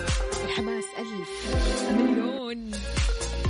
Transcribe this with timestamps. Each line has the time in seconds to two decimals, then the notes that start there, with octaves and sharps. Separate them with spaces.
0.18 G4 C6
1.40 G#3 B3 C4 E4 G4 C5